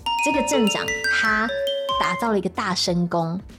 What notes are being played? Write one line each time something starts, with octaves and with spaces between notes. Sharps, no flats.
A#5
D#7
D5
A4
F7
B6
G6
A6
C#5
G7
C6
C7